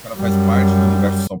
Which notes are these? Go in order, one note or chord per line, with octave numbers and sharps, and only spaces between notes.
F#2 G3